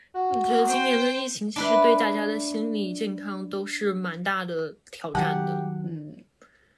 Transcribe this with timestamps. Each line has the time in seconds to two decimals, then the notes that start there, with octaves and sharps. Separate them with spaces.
0.15 F#4
0.67 C5 G5
1.56 D4 E4 B4
5.15 D#3 F#3 G4 F#5 A5